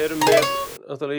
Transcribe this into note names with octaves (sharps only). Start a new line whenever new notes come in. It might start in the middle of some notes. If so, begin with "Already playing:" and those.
A#5
G#4
E4
D5
C#5